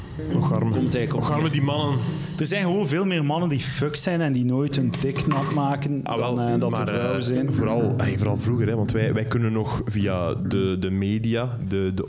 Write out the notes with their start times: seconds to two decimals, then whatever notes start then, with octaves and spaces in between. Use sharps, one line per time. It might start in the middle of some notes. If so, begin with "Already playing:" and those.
0.19 D#3
0.30 C#3 F3
0.74 C3 D#3
1.19 A#2 C#3
1.62 G#2 C3
2.07 D#3 F#3
4.71 C#3 F3
5.16 D#3 F#3
6.48 C#3 F3
7.35 C3 D#3
7.58 A#2 C#3
7.79 G#2 C3
8.02 G#2 C3
8.24 G#2 C3
8.46 A#2
8.69 G#2
8.85 C3
8.90 A#2
10.00 G#2 C3
10.45 A#2 C#3